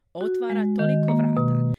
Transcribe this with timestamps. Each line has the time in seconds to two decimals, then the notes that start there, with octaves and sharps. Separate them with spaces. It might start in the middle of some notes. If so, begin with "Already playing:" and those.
0.21 F#4
0.50 G#3
0.79 D#3
1.08 A#3
1.37 B2